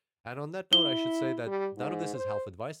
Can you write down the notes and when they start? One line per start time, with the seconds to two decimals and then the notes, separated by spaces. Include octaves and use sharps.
0.73 E4 G7
1.47 G3
1.77 G#2
2.14 C5